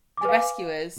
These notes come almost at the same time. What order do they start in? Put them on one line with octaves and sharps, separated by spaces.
D6 G#5 B4 F5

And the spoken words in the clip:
the rescuers?